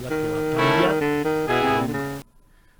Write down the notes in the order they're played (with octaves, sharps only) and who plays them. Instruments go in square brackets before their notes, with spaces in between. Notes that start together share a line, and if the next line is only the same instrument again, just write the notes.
[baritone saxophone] D#3
[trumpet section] A3 C#4 E4 A4
[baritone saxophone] D3
D#3
[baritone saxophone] B2 [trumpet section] B3 E4 G#4
[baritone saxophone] C3
C3
D3
C#3